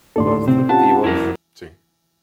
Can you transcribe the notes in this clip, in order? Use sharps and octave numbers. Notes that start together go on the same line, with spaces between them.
D#2 A2 D3 A4 D5 C6
C3 C4
C#4 F4 G4 F#5 A5
F2 E4 F#4 A#4